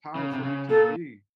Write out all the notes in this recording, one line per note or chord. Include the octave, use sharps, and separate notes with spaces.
C#3
C3
C#3
A#2 A4